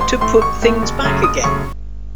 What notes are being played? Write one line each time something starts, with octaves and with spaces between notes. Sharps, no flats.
A1 C6
A2 A3 C6
A1 C#6
A2 A3
F#1
F#2 C#3 A3
F#1 D#6
F#2 C#3 A3 C#6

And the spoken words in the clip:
to put things back again.